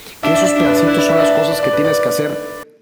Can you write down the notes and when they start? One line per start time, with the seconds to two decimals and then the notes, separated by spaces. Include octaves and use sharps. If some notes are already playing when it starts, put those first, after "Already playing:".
0.23 D4 E5
0.34 D5
0.44 E5
0.55 D4
0.66 B4
0.76 D5
0.87 E4 B4
0.98 D5
1.09 E5
1.19 D4 D5
1.52 D5
1.63 D5
1.73 B4
1.85 D5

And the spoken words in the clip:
que esos pedacitos son las cosas que tienes que hacer